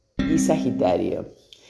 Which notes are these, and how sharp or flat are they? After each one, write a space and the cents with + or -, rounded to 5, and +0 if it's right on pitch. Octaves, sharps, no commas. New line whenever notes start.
G3 +0 C4 +10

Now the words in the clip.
y Sagitario.